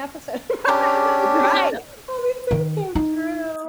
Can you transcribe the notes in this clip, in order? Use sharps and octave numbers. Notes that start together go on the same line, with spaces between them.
C#4 D4 G4
D#3
D#4